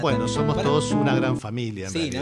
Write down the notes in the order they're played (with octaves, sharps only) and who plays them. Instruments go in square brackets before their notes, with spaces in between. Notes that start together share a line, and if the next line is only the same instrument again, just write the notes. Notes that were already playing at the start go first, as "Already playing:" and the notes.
[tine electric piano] B1 A2 G#3 [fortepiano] B3
[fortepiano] A3
B3
[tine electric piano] B2 A3 D4 [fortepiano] G#3
[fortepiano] E3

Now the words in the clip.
Bueno, también. somos Bueno, todos una gran familia en Sí, ¿no?